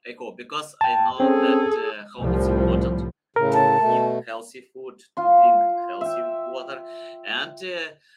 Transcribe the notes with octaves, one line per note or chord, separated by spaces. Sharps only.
G5 A5
C4 C#4 G#4 A4
C2 A2 F3 G3
A2 C#3 A#4
A5
B2 A3
F4 C6
E5 G5